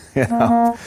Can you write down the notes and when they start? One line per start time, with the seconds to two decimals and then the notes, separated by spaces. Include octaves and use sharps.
0.29 A#3
0.48 A#3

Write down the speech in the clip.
You know,